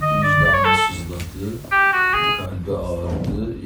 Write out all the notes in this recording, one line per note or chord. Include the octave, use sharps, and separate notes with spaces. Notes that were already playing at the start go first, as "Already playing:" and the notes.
D#5
D5
D5
C#5
A4
A4
G4
F#4
G#4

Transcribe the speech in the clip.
vicdanı sızladı, kalbi ağrıdı.